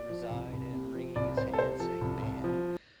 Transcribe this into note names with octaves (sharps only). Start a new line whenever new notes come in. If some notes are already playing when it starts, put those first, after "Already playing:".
Already playing: D5
F3
C2
C2
C3
F3
C2 D5
C2 C5
A4
C3 C5
F3 A4
C2
C2
F3